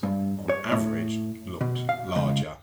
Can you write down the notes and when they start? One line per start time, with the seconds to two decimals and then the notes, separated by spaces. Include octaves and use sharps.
0.03 G2
0.49 C#5
0.72 A2
1.61 B2
1.89 F5
2.16 C#2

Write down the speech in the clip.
that on average looked larger